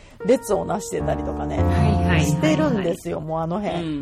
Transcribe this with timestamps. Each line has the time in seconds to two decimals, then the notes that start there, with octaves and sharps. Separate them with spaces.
0.20 A#4
1.00 D2
1.58 F2
1.76 D3
2.11 D#3
2.44 F#3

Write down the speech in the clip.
列をなしてたりとかね。してるんですよ、もうあの辺、うん。